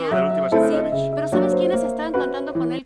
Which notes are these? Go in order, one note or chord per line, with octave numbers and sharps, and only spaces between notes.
F#3 E5
E5
A3 C4 E4 A4 E5
D#5
C#3 E5
E5
F#3 A#3 D4 F#4 C#5
C#5
C5
A#3
C#4 F#4 B4
E3